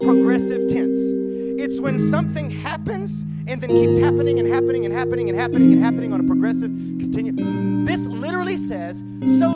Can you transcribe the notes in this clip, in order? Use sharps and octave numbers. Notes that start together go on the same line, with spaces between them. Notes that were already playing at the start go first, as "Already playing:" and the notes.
G3 C4 G4 A#4
G2 D#3 G#3
G#2 D#3 A#3 F4 A#4
C3 F3 C4 D#4
A#2 G3 D4
A#2 G3 C4